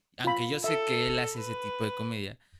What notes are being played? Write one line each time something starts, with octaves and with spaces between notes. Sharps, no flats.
F4 B5
A4 E5
B4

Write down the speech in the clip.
aunque yo sé que él hace ese tipo de comedia,